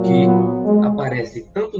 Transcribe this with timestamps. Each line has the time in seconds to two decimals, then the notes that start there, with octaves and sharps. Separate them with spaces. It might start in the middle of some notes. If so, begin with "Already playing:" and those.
Already playing: A#2 F#3
0.26 B3
0.64 G#3